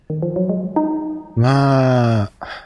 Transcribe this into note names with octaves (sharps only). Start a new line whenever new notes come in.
D#3
F3
F#3
G#3
D#4